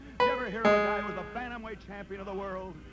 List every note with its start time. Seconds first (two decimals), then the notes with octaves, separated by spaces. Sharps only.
0.20 B4
0.65 G#3